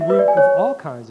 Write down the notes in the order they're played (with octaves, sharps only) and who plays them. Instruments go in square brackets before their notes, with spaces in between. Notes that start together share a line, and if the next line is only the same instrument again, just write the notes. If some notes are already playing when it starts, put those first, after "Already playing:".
[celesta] E5
B4
D5
G#5
C#5